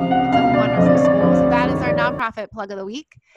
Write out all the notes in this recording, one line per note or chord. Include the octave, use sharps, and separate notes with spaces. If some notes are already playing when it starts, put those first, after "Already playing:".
Already playing: C#2 C3 F3 F5
F#5
C#2 B2 F5
D5
F2 D3 F3 D#5
D5
C#5
D5
D2 C3 F3
G2 D#3 C#5
D5